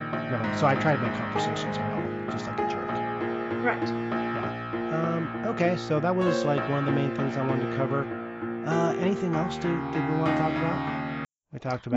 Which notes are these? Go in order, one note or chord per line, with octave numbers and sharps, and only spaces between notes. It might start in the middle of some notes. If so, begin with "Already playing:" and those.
Already playing: A#1 D#3
A#1
G#2
A#1
A#1
D#3 G#4
G#2
A#2
A#1
A#2 G#4
A#1
A#2
A#2
A#2
A#1
A#1
A#2
A#1
A#2
A#2
A#2
C#5
A#2 C5
A#1
A#2
A#1
A#2
A#2
A#2
A#2
A#2 G4
A#2
D#2
C#3
C#3
D#2 D#4
C#3
D#2